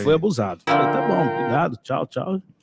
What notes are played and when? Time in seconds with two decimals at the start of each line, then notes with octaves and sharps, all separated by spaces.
0.67 D3 F3 E4 F4 A#4 G5